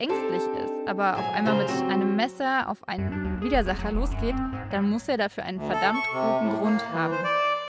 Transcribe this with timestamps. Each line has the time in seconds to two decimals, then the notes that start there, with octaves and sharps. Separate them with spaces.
0.09 C4 D4 D#4 G4 A4
1.15 G#2 F#3 G#5
1.45 D2 C#3 G3 C5 A#5
1.68 F#3 C4 F#4
2.98 F#2
3.12 D4
3.24 D#2
3.42 G#4
3.53 E1
3.66 E2
3.79 F#3
3.94 E1
4.11 F#2
4.30 C4
4.53 G#2
4.71 F#3
5.54 D2
5.72 A4
5.94 C#6
6.12 C3
6.41 A2
6.63 A#3
6.90 E3
7.11 C5
7.24 D5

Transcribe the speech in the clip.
ängstlich ist, aber auf einmal mit einem Messer auf einen Widersacher losgeht, dann muss er dafür einen verdammt guten Grund haben.